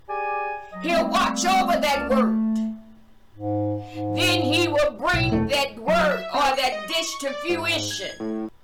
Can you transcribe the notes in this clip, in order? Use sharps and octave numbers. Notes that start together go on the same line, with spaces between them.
G4 G#4 D5 G#5
F#3 D#5
G3 A3 A#3 C4
C#2 C#4 D5 A5 F6
A3
G#2
G#2
B1 A2
E1 A3
F#3
E5
C4
C#7
D#5
C#6
D5
G#2
G#6
A2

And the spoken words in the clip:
He'll watch over that word. Then he will bring that word or that dish to fruition